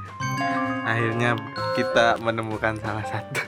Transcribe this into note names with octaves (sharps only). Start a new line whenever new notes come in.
C3 C6 G6 C#7
C4 C#4 F5 G#6 F7
C#3
C5 E6 F#6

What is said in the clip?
Iya. Akhirnya kita menemukan salah satu.